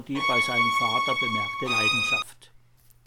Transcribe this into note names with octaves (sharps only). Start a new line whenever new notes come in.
C#6
D#6